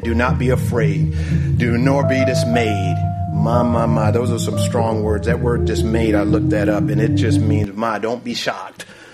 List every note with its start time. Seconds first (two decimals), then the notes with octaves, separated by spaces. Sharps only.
0.03 E2 A#4
0.28 C#3 E3
0.53 G#2
0.78 D#3
1.04 E2
1.28 C#3 E3
1.53 G#2
1.78 D#3
2.03 G#2 E5
2.19 E5
2.29 D#3
2.54 G2 F5
2.79 D#3
3.03 F#2
3.28 D#3
3.53 F#2 D#5
3.78 D3
4.03 G#2
4.28 E3
4.53 G#2 D5
4.78 E3 G#4
5.04 E2
5.29 C#3 E3
5.54 E2 F4
5.78 C#3 E3 E4
6.04 F2 D#4
6.29 C3 E3
6.54 F#2
6.79 C#3 E3
7.04 G2 D4
7.29 D3 D4